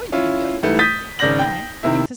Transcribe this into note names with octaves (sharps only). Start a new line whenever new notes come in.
C#4 E4 F4
G#2 E3 G3 A3
D#6 G6 A6 B6 D#7
G#1 C#3 D5 G6 A#6 F#7
G5
C3 D#3 E4